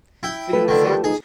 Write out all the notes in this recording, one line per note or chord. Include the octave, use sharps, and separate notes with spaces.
E4 G5
F3 A3 B4
D3 D#3 A4
G4
D#4 G#4